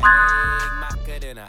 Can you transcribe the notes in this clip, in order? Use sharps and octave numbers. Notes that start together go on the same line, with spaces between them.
C6 D#6 F#6 G#6 A6